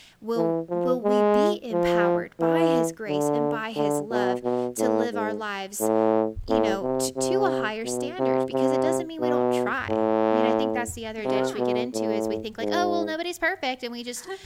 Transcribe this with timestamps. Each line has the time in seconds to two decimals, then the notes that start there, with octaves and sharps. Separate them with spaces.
0.36 E3
0.70 F3
1.04 G#3
1.72 F3
2.40 E3
3.08 D3
3.76 D3
4.11 B2
4.44 B2
4.79 A2
5.12 G#2
5.80 A2
6.49 A2
6.82 C3
7.16 C3
7.85 B2
8.19 C3
8.52 C3
9.21 B2
9.89 A2
11.25 C3
11.59 B2
11.93 A2
12.61 G#2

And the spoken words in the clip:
will, will we be empowered by His grace and by His love to live our lives you know, to, to a higher standard because it doesn't mean we don't try. I mean, I think that's the other yeah. ditch we get into is we think like, oh, well, nobody's perfect, and we just